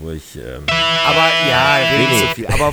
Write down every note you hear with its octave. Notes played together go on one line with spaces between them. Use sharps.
B4 E5